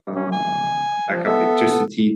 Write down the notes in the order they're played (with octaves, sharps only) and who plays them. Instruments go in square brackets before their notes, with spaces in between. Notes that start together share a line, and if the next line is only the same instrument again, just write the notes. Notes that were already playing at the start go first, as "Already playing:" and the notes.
[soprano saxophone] C#4
G#5
[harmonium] F3
[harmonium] B3 A4 [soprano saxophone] E5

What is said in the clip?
uh, backup electricity